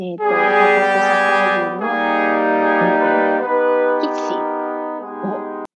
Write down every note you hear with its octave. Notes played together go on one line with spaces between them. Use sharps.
G3 B3 G4 G#4
G#4
G3 A#3 D#4 G4 G#4
G#4
B4
B3 D#4 G4 B4
A#4
G#3 B3 D#4 G4 G#4